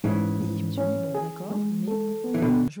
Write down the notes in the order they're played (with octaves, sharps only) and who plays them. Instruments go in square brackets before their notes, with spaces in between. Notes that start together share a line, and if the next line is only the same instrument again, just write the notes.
[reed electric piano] G#2 [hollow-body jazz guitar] C#3 E3
[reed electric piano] G#2
C#4
G#4
G#3
A4
B3
[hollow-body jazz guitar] E3
B2 D3